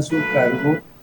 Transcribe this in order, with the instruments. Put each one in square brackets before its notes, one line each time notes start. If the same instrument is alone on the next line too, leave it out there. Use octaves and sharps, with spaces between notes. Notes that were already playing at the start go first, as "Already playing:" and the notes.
[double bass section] F#3 A3 A#3 [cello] B4